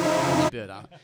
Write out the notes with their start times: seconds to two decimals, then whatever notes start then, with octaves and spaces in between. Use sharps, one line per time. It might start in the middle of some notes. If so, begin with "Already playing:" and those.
Already playing: F2 C#3 F3 D#4 E4